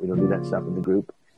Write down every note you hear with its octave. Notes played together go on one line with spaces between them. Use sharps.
C#3 F3 A#3 F4 F#4 D5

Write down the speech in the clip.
We don't do that stuff in the group.